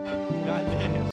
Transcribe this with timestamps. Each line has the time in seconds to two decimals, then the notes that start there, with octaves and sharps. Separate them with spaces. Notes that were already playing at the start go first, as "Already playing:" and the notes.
Already playing: G3 D4 G4
0.12 D4
0.30 E3 G3 G4
0.49 D4
0.67 G1 A3 A4
0.85 G1